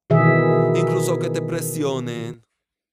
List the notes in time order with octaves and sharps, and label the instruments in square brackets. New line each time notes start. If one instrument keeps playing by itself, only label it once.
[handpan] B2 D#3 E3 G#4 E5